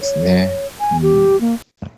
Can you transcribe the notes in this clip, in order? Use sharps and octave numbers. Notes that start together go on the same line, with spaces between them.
C#5
G#5
G4
A#3